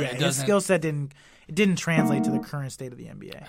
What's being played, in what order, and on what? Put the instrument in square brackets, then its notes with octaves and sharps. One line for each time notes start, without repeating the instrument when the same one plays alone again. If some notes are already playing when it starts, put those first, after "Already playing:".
[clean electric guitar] F#3 A3 A#3 D#4 F#5